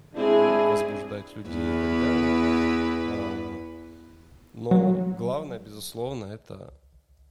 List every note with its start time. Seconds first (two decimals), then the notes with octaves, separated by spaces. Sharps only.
0.15 G#3 C4 D4 E4 G#4
1.48 E2 B4
4.71 F#3